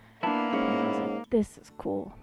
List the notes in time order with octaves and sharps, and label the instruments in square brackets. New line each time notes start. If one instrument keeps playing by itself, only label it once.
[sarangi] A#3 [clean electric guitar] B3 E4 [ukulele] D4 A5
[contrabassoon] G#2 [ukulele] C#4 F#5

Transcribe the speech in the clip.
And I was like, this is cool.